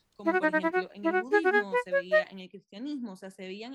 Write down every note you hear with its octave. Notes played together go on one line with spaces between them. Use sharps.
E4
F#4
D#4
D#4
E4
F#4
E4
F#4
G#4
F#4
G#4
B4
C#5
D#5